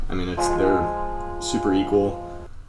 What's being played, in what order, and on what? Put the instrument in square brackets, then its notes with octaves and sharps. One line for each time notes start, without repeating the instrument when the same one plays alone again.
[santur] F3 G#3 G#4 D#6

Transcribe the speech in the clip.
I mean, it's they're super equal.